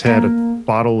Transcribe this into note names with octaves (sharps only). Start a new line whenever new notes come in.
A#3